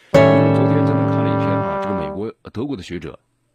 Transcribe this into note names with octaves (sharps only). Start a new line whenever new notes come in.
A2 D#3 G3 C#4 A4 C#5 E5